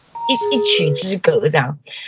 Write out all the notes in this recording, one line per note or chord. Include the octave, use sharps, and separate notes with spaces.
A#5
G#4
B4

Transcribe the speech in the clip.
一一曲之隔这样，